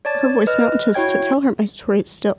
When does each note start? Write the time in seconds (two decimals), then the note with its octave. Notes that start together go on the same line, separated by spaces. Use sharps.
0.05 C#5 D5 A5 A6
0.47 B4 D#5 F6
0.94 E4 F#4 C#5 G5 G#6